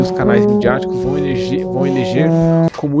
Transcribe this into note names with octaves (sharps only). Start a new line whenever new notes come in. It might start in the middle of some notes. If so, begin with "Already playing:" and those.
Already playing: F#3
G#3
F#3
F#3
E3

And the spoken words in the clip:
os canais midiáticos vão eleger, vão eleger como